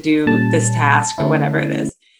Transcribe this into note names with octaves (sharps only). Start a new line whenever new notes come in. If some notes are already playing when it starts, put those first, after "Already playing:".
A#2 G3 C#4 A5
D3 A3 C#4 E4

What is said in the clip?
do this task or whatever it is?